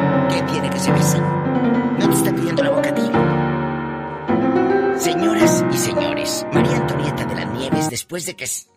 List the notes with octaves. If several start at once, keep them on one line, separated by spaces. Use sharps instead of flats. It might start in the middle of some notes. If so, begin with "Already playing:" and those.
Already playing: F#1 F#2 D3 C#4
C4
G1 F2 D3 F3
C4
B3
A#3
B3
C#2 C3 E3
C#4
C#4
D4
A#3
D#2 D3 F3 A#3
A1 A2 F3 B3
C4
F#4
G4
G4
F4
E4
C2 A#2 F3 D#4
D4
F1 D#2 D3 F3
D#3